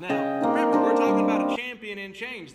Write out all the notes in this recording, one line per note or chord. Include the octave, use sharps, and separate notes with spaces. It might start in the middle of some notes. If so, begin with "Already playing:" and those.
C#3 D#5 G5
A#3 C4 D#4
A#4
D4 A#4 C5
G3 D#5